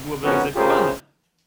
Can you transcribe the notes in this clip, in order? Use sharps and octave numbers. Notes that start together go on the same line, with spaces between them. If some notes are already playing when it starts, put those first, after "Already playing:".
G#1 F2 B3 C#4 F#4 A#4
C#3 F4 G4 G#4 A#4 C5